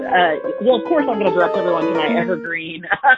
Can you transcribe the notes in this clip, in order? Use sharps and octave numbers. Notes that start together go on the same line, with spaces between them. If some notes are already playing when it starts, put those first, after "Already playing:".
Already playing: C4 C5
B4
A4 C#5
C5
C5 C#5
C#5
E4 B4
B4
C#4 A4
G#4
G4 A4
D#5
A#4 D5
C#5
E4 B4
A#4
A#3